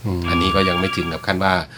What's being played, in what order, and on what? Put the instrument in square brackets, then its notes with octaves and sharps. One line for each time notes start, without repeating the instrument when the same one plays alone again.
[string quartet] D6 F6 G#6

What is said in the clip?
อันนี้ก็ยังไม่ถึงกับขั้นว่า